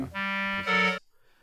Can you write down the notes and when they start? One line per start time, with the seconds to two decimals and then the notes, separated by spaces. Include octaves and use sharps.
0.14 G3
0.66 F#3 A4 A#4 D5 F#5